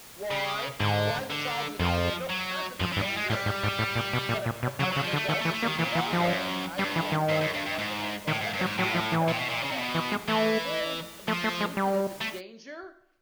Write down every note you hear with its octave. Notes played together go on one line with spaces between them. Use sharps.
C#3
G#2 D3
D3
F2 F3
F#3
F#2 F3
E3
G2
G#3
G3
G#3
A2 G3
G#2
G#2
A2
A#2
B2
A#2
A#2
B2
C#3 F#3
F#3
C#3
F3
D3
A3
D#3 A3
E3 A3
A3
A#3
D#3
A#2 E3
E3
G#2 F3
G2
F#2
G2 G3
E3
D#3
G2
F#2
G2
G2
G#2
A2 D#3
G#2
G2
F#3
G#2
A2 F#3
F3
E3
A#2
B2
A#2
C#3
C3
B2
E3
G#3
E3 A3
F3 A3
A3
G#3
G3
A3